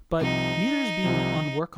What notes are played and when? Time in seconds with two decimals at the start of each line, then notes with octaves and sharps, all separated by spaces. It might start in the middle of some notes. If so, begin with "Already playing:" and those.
0.21 C2 C3 F3 D#4
1.04 C2 C3 F3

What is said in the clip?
but neither is being on work